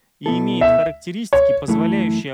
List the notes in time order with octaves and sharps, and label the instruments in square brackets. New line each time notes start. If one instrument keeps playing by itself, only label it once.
[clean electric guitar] B2 B3 E4 A4
[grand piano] E5
C#5
[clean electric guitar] F#2 E3 A3 E4 A4